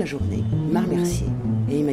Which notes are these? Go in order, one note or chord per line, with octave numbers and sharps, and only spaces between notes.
F#2
A2
D#3
A3
F3
B1
B2
A2
B3